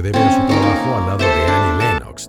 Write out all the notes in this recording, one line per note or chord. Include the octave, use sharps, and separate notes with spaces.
C4 C#4
C#4 D#4 A#4
A#3
A4 C5 E5
D4
A4 A5